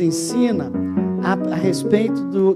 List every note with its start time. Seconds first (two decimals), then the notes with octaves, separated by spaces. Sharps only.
0.07 E3
0.29 B3
0.52 F#2
0.74 F#2
0.97 F#3
1.18 B3
1.40 D#4
1.63 C#3
1.85 A#3
2.08 C#4